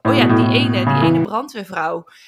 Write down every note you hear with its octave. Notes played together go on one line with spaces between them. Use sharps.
A2
B2
A2
A2
C#3
E3